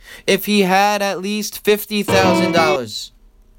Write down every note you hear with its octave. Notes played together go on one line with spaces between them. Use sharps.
F#2 A#2 A#4
F#3 E4
F#4